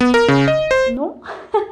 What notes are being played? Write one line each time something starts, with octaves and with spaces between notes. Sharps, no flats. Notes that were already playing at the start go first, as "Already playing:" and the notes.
B3
A#4
C#3
D#5
C5